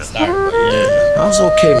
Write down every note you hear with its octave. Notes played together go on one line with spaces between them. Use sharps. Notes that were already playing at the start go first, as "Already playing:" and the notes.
D#4
F4
G4
A#4
C5
D5
D#5